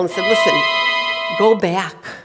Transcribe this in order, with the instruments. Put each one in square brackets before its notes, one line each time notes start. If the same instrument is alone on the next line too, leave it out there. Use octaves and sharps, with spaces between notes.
[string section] E5 B5 C6 D#6